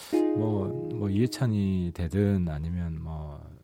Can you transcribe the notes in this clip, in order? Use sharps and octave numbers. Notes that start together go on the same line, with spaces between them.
D#4 F4 G#4